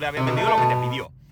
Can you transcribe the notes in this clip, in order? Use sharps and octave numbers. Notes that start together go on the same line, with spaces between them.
C3
B2
A3
A3
B2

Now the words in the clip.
le habías vendido lo que te pidió.